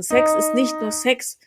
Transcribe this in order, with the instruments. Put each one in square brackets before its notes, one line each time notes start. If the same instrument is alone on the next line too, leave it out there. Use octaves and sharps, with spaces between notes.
[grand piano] D#4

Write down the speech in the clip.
Sex ist nicht nur Sex.